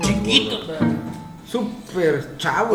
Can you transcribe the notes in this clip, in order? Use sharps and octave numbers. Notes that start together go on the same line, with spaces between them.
C2 G3 G4 G#5
F#2 A2 E3 A#3 D#4